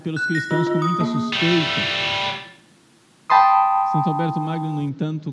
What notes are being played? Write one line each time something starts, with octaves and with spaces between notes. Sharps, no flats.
F#6
A#6
F4
F4
D#6
A#3
G3 A3
G5 A5 B5 C6 D#6